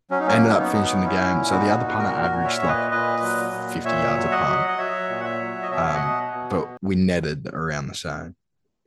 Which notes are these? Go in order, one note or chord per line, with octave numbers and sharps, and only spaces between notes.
F#3 C#4
D#4
A#3 C#4
F#3
C#4
B3 D#4
F#3
F#3 C#4 E4
A#2
D#4 F#4
A#2
B4
A#2 F#4 A#4
F#4 A#4
A#2
C#5 E5
A#2 C#5
B4 D#5
A#2 B4 D#5
F#3
A#2
A#2 C#5 E5
F#3
D#5 F#5
F#3
D#5
F#3 C#5 E5
A#2
F#5
C#5 E5
F#3
D#5
B2 C#5 E5
E5
D#5 F#5
B2
B2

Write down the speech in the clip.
ended up finishing the game. So the other punter averaged like 50 yards a punt. Um, but we netted around the same.